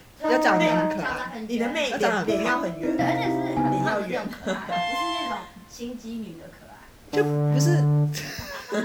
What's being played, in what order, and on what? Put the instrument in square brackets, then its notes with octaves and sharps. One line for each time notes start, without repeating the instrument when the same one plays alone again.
[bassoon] D#4
[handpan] E4 D5 E5
[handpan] C4 [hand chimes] D#4 E4
[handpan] C3 D#4 [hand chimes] F5 B6
[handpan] C4 E4 G4
[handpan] C#3 B3 D#4 [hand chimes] G#5
[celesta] F5 [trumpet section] A5 C6
[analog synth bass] D3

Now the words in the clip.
要长得很可爱长得很你的妹圆要长得很脸脸要很圆对，，而且是很胖的那种可爱哦，不是那种心机女的可爱。就不是